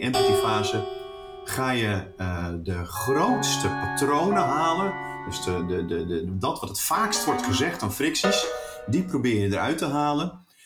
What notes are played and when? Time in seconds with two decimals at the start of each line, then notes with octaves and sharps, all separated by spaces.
0.14 F#4 G4 E5
2.96 C#5 G#5
3.28 C#3 D4 F#4 F#5
4.31 F4 B5
6.94 D4 G#4 G#5 B5
7.13 A#3 D5 G#5
7.28 B3 F#5 A#5
7.43 C4 F#4
8.24 A#4 B4 D5 D#5 F#5 D#6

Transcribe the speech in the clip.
empathy fase, ga je uh, de grootste patronen halen. Dus de, de, de, de, dat wat het vaakst wordt gezegd aan fricties, die probeer je eruit te halen.